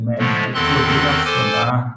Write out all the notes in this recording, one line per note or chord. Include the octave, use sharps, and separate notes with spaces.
A2 D3 F3 G#3 A3
E2 D#3 C4 A4 C6 F#6
A4 C5 G#5 A5 C6 D6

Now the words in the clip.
médico poder acionar,